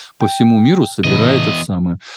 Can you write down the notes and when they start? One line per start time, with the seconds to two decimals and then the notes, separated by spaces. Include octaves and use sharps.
0.21 G5
1.04 E2 A2 C#3 E3 D#5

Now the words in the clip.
по всему миру собирает это самое.